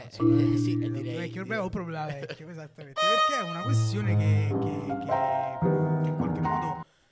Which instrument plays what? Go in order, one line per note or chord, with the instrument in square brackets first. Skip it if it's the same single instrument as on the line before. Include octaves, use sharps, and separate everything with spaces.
[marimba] A#2 D4 E4
[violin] D#5
[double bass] A2
G#2
[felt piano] A1 G2
F5
C5 E5 F5 G5 A#5
D#3 E3 G3 B3
E2 D#3
F#5 G5 A#5 C6